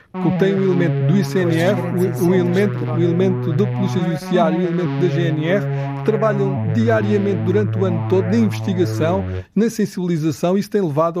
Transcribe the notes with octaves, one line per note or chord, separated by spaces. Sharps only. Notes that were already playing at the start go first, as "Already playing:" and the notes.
F#3
E3
C#3
B2
F#3
F#3
A3
F#3
E3
C#3
A2
A2
F#2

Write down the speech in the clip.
que tem um elemento do ICNF, o, o, elemento, o elemento da Polícia Judiciária, o elemento da GNR, que trabalham diariamente durante o ano todo na investigação, na sensibilização, e isso tem levado